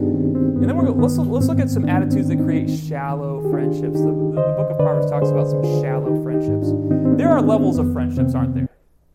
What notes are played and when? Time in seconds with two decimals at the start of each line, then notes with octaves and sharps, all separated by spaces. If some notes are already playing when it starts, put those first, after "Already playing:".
Already playing: G2 D#3 B3 D4 D#4 F4 G4 G#4
0.14 D#3 C4
0.35 C4
0.56 G2 B3
0.78 C4
0.99 D#3 B3
1.41 G#2 C4
1.83 D#3 B3 D4
2.11 C4
2.26 D#3
2.39 C4 D#4
2.67 D#3
3.10 D#3
3.38 G#4
3.45 G4
3.52 D#3 D4 F4
3.94 D#3 D#4 G4
4.37 D3 C5 D#5
4.79 D3 B4 D5
5.21 D3 G#4 C5
5.63 D3 F4 G#4
6.06 D#3 D#4 G4
6.34 D#4 G4
6.48 G#2
6.62 D4 F4
6.91 D#3 C4 D#4
7.05 C4
7.12 B3 D4
7.33 D#3 B3 D4
7.54 C4
7.75 F2 B3
8.17 C3 C4